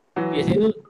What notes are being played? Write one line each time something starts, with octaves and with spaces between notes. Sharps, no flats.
E3 F#3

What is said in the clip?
biasanya itu